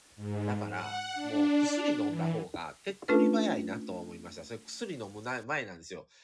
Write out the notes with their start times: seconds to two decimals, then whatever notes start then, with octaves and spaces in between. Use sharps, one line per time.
0.16 G#2
0.71 F#5
1.13 D4
2.07 E3
3.08 A3 C#4 D4 F4 A4 B4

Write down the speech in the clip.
だから、もう薬飲んだ方が手っ取り早いなと思いました。それ薬飲む前なんですよ。